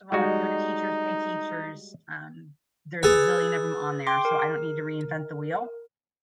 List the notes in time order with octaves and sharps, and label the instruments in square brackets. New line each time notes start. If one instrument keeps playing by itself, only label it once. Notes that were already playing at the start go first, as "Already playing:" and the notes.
[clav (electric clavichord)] G3 G#3 F#4 [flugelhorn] D#4
[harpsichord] G#4 G#5 [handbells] B4 E6 A6
[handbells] G5 C6 D6
A#4